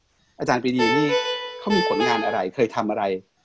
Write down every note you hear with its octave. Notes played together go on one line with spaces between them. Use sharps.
A4
B4
A4
G#4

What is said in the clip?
อาจารย์ปีดีนี่เขามีผลงานอะไร เคยทำอะไร